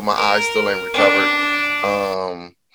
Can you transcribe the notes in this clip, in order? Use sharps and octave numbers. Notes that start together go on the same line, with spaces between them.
A#4
D4